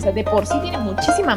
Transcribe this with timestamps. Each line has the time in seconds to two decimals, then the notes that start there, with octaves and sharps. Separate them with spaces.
0.03 D4
0.26 D4 D#5
0.50 G#3 F5
0.73 G#3 G#5
0.97 D#3 G5
1.08 F5